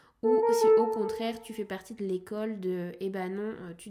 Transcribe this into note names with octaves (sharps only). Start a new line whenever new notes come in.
A4
A#4
A4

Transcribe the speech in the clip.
ou si au contraire tu fais partie de l'école de eh ben non euh, tu